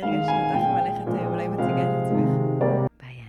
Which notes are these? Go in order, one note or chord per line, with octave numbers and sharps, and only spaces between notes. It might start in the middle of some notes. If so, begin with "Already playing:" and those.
D#3 G#3 F5
G#5
A#2 G#3 G5
A#2 F3 G#3
C3 F3 G#3 F5
C3 D#3 G#3
C3 G3 A#3 D5